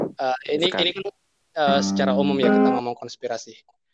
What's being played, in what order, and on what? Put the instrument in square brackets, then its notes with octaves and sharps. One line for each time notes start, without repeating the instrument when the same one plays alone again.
[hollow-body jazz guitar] G2
[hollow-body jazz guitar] G#3 [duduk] C4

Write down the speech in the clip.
uh, ini Sekali. ini kan uh, secara umum ya kita ngomong konspirasi.